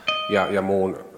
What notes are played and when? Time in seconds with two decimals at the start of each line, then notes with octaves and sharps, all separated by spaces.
0.08 D#5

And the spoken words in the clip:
ja, ja muun